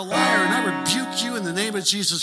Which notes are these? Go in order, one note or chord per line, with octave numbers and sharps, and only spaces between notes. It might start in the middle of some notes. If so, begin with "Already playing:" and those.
F#3 C#4 D#4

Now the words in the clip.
liar, and I rebuke you in the name of Jesus